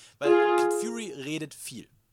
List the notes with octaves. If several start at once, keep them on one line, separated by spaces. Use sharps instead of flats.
F4 G#4